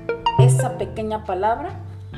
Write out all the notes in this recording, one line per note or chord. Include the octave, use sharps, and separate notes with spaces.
A#4
A#5
C3
C5